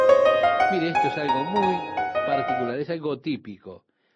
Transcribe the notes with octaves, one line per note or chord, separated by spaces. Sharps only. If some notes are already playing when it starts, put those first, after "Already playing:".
Already playing: C5 D#5
C#5
D#5
F5
F#5
G#5
A#5
A#5
G#5
F#5
D#5
F5
F#5